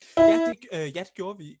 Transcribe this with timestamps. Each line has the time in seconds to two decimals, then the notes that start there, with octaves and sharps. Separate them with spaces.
0.17 E4